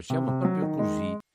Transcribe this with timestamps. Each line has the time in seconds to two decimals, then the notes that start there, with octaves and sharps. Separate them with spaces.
0.10 C3
0.28 C3
0.45 F#3
0.62 D#3
0.79 G#3